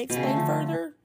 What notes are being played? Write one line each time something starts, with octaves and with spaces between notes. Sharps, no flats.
B2
C#3
A3
D3
F3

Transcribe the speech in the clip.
explain further,